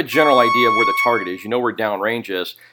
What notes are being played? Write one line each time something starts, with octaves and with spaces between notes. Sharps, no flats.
C#6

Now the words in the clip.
a general idea of where the target is. You know where downrange is.